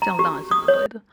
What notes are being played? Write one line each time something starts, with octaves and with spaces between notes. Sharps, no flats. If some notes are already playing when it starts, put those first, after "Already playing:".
A#5
G4
D#6
C#5